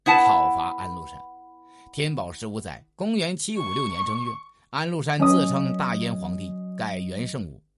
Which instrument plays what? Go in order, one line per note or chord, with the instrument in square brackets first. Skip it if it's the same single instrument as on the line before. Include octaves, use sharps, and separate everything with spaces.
[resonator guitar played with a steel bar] B3 E4 F#5 A5
[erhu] C#6
[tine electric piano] F#3 D#5 [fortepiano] C#4 D#6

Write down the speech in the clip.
讨伐安禄山。天宝十五载，公元七五六年正月，安禄山自称大燕皇帝，改元圣武。